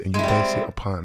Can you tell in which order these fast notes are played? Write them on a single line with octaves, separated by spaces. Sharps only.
G#3 E4 G3 C4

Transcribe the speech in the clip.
and you base it upon